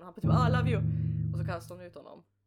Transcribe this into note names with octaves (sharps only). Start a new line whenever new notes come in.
E2 A2 D#3